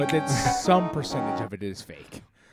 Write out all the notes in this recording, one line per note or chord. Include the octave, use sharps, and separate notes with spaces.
G2 C#4 G5
B4 F#5
A3 D#4 E4 A5
F#2
D#3 F#3 C#4 G5